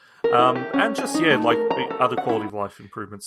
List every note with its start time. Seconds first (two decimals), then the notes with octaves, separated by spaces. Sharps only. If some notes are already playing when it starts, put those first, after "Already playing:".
0.24 A#4
0.39 E4
0.55 G4
0.74 C#4
0.98 G#5
1.14 D#4
1.30 A3
1.51 A#4
1.70 A#5
1.91 A4
2.17 F#5
2.29 E4